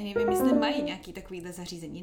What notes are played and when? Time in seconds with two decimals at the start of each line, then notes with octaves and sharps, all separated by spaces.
0.16 A#4
0.28 F#4
0.40 C4
0.52 D4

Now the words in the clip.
ani nevím, jestli mají nějaký takovýhle zařízení.